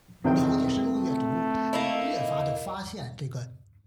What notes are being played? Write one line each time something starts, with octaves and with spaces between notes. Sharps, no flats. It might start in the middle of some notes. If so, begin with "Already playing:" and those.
B1 E2 D#3 C4 G5
A3
A#3 D#4 E4